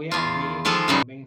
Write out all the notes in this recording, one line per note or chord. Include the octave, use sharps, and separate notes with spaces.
E2 F4
D#3 F3 G#3 F4 A4
F#2 C#3 G3 D#4